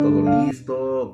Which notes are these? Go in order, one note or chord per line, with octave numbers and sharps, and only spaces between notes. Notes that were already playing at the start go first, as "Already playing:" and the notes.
Already playing: D3 D4 D5
A3
F5